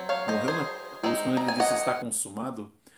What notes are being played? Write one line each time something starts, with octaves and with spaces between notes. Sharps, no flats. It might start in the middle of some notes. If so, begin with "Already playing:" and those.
Already playing: F#3 C4
C#5 F5
C5 D#5
G#4 C5
G#3 C4 D#4
A#5
G#5
D#5 F#5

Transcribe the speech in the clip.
morreu na cruz, quando ele disse está consumado,